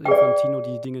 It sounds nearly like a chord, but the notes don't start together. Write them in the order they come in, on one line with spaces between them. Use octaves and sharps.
G5 G#4 D5